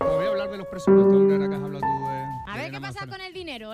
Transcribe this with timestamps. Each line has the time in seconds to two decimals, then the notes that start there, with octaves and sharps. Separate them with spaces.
0.01 C#5
0.87 G3
1.83 A5